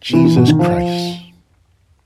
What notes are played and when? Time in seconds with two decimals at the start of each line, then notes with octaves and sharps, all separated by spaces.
0.13 E3
0.25 E3
0.36 B2
0.48 D#3
0.59 F3